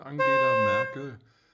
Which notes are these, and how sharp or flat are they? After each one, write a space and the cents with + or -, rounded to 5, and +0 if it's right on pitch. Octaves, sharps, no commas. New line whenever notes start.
C5 +25